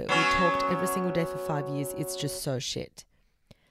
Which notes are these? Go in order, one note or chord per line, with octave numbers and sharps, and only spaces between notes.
F#3 B3 C#4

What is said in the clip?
it. We talked every single day for five years. It's just so shit.